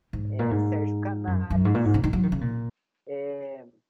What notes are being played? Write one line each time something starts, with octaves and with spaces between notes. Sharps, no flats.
G#2
A#2
G#2
F#2
F#2
G#2
A#2
G#2
C#3
D#3
F#3
D#3
C#3
A#2